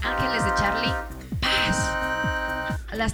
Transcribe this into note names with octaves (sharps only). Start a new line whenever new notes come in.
C4 D#4 F4 G4
C4 D#4 G5 F#6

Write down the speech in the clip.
ángeles de Charlie. ¡Paz! Las